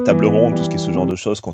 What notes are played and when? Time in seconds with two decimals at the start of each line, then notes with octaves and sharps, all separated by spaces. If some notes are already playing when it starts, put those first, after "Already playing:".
Already playing: B3
0.09 E3
0.52 G3
0.94 C3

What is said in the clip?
table ronde, tout ce qui est ce genre de choses.